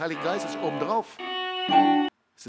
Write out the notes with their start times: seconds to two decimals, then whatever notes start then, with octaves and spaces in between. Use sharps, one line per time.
0.13 D2
1.20 F#4
1.69 D4 F#4 G5 A5